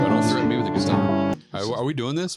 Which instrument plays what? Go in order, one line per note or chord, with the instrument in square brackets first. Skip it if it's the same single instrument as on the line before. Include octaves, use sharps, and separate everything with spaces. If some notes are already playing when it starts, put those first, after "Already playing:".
Already playing: [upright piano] E3 C#4 [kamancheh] D4
[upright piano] A2
F3
D3
D3
[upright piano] G2 [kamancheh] C#4
[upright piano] G2
E4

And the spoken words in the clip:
But don't threaten year. me with a good So- time. Are, are we doing this?